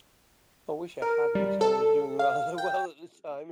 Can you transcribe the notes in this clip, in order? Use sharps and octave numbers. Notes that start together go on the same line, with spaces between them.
A#4
G3
A4
F5
G5